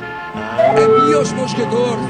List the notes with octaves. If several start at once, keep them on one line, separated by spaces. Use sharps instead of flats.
E5
F5
G#5
A4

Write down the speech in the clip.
A mim aos meus jogadores.